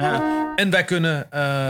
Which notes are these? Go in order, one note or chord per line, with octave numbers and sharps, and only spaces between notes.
F#4
A#3
D#4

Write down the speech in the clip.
Ja. En wij kunnen eh,